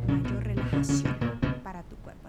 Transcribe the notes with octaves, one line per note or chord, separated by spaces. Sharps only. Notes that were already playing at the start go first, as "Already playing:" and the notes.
Already playing: B1 A#2
C#3 C#4
B2 B3
B2 B3
C#3 C#4
C#3 C#4
B2 B3
A#2 A#3
B2 B3